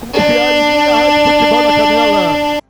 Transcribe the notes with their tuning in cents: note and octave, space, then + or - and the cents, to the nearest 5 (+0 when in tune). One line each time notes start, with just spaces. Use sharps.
D4 +10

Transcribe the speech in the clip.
confiar em mim na Rádio Futebol na Canela.